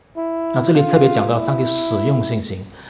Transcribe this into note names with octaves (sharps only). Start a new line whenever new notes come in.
E4
F4
E4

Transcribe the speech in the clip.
那这里特别讲到，上帝使用信心